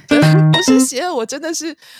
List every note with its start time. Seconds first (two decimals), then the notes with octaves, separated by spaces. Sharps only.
0.11 D4
0.22 D#3
0.54 A#5
0.68 C4